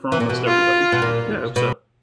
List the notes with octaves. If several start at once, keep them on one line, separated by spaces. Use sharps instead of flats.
E3
A#2
B2
F4
B2
A#2
B2